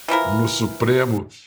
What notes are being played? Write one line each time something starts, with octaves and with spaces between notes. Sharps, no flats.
E3 F3 E4 A#4